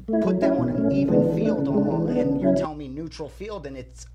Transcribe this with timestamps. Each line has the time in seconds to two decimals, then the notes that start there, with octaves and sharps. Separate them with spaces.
0.08 A3 E4
0.25 F#3
0.42 C#4 E4
0.58 B2
0.75 A3 C#4
0.92 C#3
1.08 E3 G#3 B3 D4
1.25 E3
1.41 A3 D4
1.59 C#3
1.74 G#3 D4
1.92 E3
2.08 B3 D4
2.24 C#3
2.42 F#3 C#4 E4